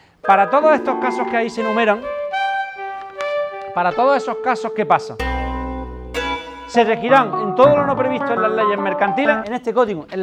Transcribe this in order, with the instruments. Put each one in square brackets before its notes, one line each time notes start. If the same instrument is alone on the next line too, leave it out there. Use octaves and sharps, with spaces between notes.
[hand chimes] A4 B4 D#5 D#6 G6 G#6
B5
A#3 D4 F4 F#4 A4
F4 A#4 F#5 G5 A5 C#6
A#3 F#4 G4 B5 C7
G4 G5
[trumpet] C5
D5
G5
G4
D5
G4
[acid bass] A4
[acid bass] B1 [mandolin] C4 B4
[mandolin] C#4 E4 B4
[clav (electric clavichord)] A#3
D#3
F#4
C2
A#1
D4
C#4
F#3
C5
D4
G5
A3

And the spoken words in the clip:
Para todos estos casos que ahí se enumeran, para todos esos casos, ¿qué pasa? Se regirán en todo lo no previsto en las leyes mercantiles, en este código, en